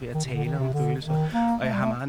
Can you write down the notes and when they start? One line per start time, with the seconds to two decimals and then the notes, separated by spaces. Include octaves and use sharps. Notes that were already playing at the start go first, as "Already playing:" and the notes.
0.14 D#3
0.25 C3
0.34 D3
0.45 D#3
0.59 C3
0.74 D3
1.04 D#3
1.34 A#3
1.63 A3
1.73 G3
1.83 A3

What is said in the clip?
ved at tale om følelser, og jeg har meget